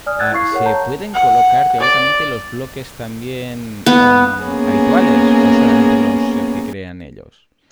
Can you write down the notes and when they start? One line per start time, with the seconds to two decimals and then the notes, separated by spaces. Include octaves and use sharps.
0.06 D5 G#5 D#6 F6
0.19 E6 F#6 G#6 A6
0.32 E4 F5 C#6 C7
0.52 G#4 A#4 C#5 F#5
0.65 C#5 A5 A#5 G6
1.14 F#5
1.80 D5
3.86 B3
4.44 A#3 B3 C#4 G#4